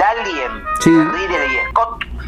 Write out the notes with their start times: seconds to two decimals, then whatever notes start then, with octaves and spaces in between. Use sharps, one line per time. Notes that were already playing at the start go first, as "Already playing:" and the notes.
0.16 B4
0.31 E4
0.45 C#4
0.65 D#5
0.81 B4
0.97 D#4
1.15 A5
1.32 C5
1.48 C6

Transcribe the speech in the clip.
alien Sí. de Ridley Scott,